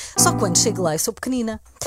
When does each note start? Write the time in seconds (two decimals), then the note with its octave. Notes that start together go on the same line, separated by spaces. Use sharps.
0.16 A#1 B3 G4